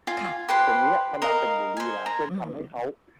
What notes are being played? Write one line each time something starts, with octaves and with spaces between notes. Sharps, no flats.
F4 G#5
G4 B4 C5 C6
A#4 D#5 F5
C5 G#5
A#5